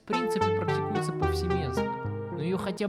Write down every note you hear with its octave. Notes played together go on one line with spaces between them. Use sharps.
F3 A4
G2 A4
D3 G4
D#3 F#4
E2 G4
C3 G4
G#3 A#4
G#2
F3
G#3